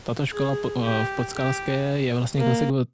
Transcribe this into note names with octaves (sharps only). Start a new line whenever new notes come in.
G#4
G4
G4
A#3